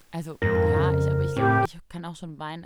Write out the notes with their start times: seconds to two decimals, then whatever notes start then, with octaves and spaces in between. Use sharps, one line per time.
0.42 F2 G#2 A#4 A#6
0.77 C#3
1.37 A2 C4 G4